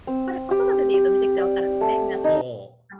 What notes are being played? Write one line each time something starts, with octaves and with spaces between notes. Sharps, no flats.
C4
G4
G4
D5
A3
D#4